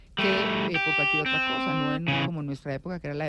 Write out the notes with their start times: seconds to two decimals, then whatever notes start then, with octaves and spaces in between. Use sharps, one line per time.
0.18 G3 A3
0.75 G4
1.26 C4
2.08 C#3 E3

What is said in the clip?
que eh, por cualquier otra cosa, no en como en nuestra época, que era la